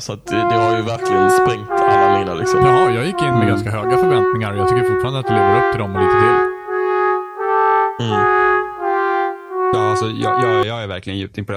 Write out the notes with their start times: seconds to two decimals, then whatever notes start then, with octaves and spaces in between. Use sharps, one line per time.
0.28 F4
0.99 F#4
1.69 F4 G4
2.41 F#4
3.12 F4
3.83 F#4
4.54 F#4
5.24 F4 G4
5.96 F#4 G#4
6.67 F#4 G#4
7.38 G4 A4
8.09 F#4 G#4
8.80 F4 G4
9.51 F#4
10.22 F#4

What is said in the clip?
Så att det, det har ju verkligen sprängt alla mina. Liksom. Jaha, jag gick in med Mm. ganska höga förväntningar och jag tycker fortfarande att det lever upp till dem och lite till. Mm. Ja, alltså jag, jag, jag är verkligen djupt imponerad.